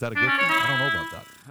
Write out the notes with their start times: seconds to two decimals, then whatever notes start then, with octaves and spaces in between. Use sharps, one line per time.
0.16 D4
0.27 C#4
0.38 C#5
0.49 E4